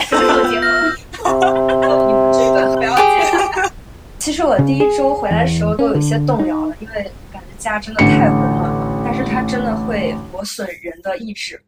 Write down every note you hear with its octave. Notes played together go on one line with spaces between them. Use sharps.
B3 F4 A4 C5 E6 G6
E5 F6 A#6
C3
G4 G#4 D6
C#3
G#4
E2
C#4
D3
D#4
A1 D3 C#7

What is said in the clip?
什么时候结婚？你们这个不要紧。其实我第一周回来的时候都有一些动摇了，因为我感觉家真的太温暖了，但是它真的会磨损人的意志。